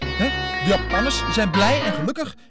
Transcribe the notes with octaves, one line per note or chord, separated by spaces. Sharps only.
C#2 F#4
A#6
A1
F4 A#4 D6 G#6
G#2 C5 A#5 B5
D4 D#5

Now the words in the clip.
Hè? De Japanners zijn blij en gelukkig